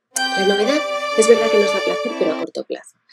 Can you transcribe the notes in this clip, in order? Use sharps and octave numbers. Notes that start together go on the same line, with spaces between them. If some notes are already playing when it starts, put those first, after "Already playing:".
C4 G4 G5 G6
D5 D6
D4
A4
C4 E4 A4